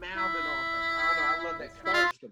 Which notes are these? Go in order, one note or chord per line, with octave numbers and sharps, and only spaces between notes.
E4
E4
F4